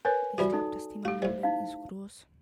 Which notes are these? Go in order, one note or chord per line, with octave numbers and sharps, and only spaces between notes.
A#4 B4 C#5 G#5
C3 E3 G3 F#4 D5 B5
D#4 A4
A3 F#4 G4
A2 G3 C5
D#4 E4 F5